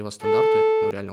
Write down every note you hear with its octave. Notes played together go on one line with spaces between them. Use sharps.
A4